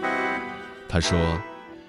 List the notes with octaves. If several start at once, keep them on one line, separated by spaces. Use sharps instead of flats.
C4 E4 G4 D#5 F#5
A3 D#4 G4 B4 E5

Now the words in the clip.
她说